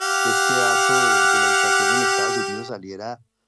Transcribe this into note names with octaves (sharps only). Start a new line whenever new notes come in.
G4 F5 F#5